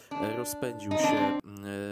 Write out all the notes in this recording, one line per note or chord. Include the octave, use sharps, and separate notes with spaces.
D4
D#4
C4
D4
C4